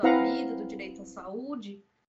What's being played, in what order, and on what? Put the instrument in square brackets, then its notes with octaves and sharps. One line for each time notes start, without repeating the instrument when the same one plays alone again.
[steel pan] C4 E4 B4 F5 F#5 A#5